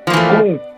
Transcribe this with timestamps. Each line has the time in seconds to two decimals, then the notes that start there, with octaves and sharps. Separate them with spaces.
0.07 F3
0.10 A#3
0.13 E3
0.17 A3